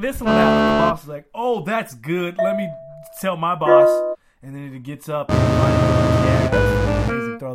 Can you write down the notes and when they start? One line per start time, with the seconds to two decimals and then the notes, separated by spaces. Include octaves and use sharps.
0.25 D2 A3
2.39 E5
3.66 D#4 F4 B4 D#5 C6 D#6
5.29 E2 A2 C3 D#4
6.52 A#1 G#2 B4
6.87 D4
7.08 A#3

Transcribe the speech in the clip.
this one out." And the boss is like, "Oh, that's good. Let me tell my boss." And then it gets up and then finally they're like, "Yeah, that's amazing. Throw